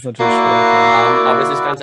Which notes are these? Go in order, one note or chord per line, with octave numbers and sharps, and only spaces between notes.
A#3 E4 F#4 D5